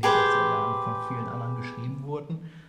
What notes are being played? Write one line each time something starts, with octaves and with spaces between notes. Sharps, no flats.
G4 G#4 B4 C5